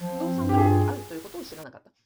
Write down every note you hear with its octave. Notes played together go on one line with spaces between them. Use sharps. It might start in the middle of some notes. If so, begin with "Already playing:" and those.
Already playing: F3 C5
C4
G2
G4
F4 G#4